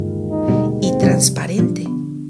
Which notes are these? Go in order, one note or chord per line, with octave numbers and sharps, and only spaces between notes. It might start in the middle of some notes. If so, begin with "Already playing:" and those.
Already playing: D#2 D#3 G#3
D#4
C4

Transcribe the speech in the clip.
y transparente.